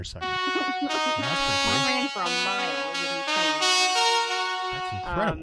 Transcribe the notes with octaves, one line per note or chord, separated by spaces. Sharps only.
F#4
D#4
C#4
B3
C#4
C#4
D#4
F#4
A#4
F#4
F#4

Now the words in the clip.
or something. No, that's pretty cool. Mine ran for a mile. It was insane. That's incredible.